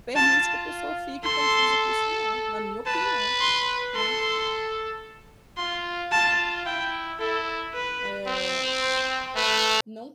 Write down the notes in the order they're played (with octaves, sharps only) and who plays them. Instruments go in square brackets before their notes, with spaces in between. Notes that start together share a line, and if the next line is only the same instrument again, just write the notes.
[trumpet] F4 [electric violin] A5
[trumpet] A4 [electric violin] C6
[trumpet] B4 [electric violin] A5
[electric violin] C6
[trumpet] A4 [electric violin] C6
[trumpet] F4 [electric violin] C6
[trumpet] F4 [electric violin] A5
[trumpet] E4 [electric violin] G5
[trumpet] E4 [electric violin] A4
[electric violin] B4
[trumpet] C4
[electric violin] C5
[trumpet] A3 [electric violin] B4